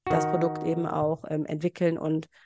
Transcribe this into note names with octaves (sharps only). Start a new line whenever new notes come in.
D#3 F#4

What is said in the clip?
das Produkt eben auch ähm, entwickeln und